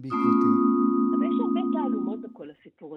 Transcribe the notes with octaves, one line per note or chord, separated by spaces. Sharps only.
A3 B3 C#4 F4 D#6